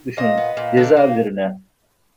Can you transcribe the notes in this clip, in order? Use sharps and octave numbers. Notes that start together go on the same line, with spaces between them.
A#2 D#5
B3
A#2
D3
A#3